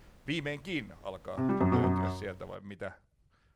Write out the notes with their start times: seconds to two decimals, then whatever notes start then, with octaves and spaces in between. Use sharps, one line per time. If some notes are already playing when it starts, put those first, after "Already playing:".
1.38 C3
1.49 G3
1.61 F#2
1.72 B2
1.84 F#2